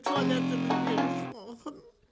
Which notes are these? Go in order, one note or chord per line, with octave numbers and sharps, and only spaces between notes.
F#3
C3 F3 G#3 C4
D#4 F#4
D#4
C#4 F4